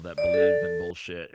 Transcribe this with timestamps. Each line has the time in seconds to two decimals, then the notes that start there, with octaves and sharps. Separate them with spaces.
0.18 D5
0.34 A4